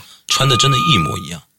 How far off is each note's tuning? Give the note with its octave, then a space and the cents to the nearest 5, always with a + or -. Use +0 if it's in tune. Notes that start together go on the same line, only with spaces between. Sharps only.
D#6 -25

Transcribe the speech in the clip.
穿的真的一模一样，